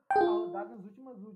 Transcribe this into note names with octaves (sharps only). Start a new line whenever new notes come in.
G5
G#4
F4